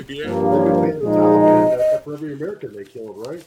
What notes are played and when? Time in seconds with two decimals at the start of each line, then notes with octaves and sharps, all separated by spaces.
0.23 G2 F3 A#3
0.50 C#5
0.75 C5
0.79 A#4
1.01 A#2 F3 G#3 D#4 G#4
1.41 D#5
1.78 D#5